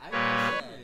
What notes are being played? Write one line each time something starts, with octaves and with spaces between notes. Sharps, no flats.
A#2 G3 A#3 B4 C#5